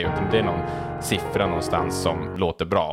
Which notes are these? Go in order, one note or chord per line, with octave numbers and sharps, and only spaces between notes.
F1 D#2 D#3 A#4
G#4
F#4
F4 G#4
G#4
A#4
G#4 B4
F4 G#4
D#4 F#4
F4 G#4
F#1 F#2 C#3 F#4 A#4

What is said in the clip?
Utan det är någon siffra någonstans som låter bra.